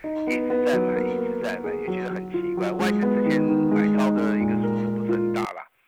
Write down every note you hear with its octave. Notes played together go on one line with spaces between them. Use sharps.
D#4
B3
B3
F#3
A#3
A#3
A#3
G#4
F#3
F#3
F4
F#3
G#3
B3
D#3
D#3
G#3
D#4
G#3
A#2
A#4
A#4
F4